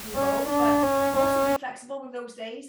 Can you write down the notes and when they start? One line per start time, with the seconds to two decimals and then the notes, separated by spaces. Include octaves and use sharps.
0.15 C#4
0.49 D4
0.83 C#4
1.17 C#4